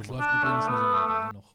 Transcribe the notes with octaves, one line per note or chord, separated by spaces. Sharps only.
D4
A3
B3
A3
A3